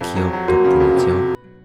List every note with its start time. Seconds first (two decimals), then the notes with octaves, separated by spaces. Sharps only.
0.01 F2
0.16 F#3
0.33 F#3
0.48 A#3 F#4
0.64 C#3
0.80 F2
0.96 C3